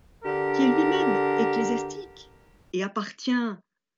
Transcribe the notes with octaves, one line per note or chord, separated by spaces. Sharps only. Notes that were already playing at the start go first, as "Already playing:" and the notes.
D3 D4 G4 A#4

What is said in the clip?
qui est lui-même ecclésiastique et appartient